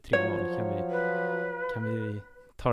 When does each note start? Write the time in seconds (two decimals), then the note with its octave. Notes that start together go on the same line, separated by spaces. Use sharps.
0.13 F3 F#3 C#5
0.90 B4